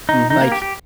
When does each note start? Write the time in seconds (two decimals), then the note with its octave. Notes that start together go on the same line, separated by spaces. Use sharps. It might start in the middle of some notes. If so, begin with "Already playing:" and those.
0.09 D#4
0.30 D#4
0.41 A#3
0.52 G4
0.62 G4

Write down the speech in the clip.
Mm-hmm. Like,